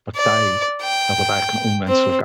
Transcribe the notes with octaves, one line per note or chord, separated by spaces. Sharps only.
D5
G5
C4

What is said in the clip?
partij, dat dat eigenlijk een onwenselijke